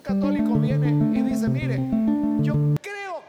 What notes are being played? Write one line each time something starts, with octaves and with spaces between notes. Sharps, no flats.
G3
D4
A3
D3
D3
D4
A3
C4
A3
C3
C3
C4
A3
D4
A3
D3
D3